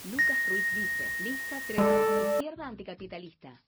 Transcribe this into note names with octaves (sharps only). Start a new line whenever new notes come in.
A#6
G#3 A4 D5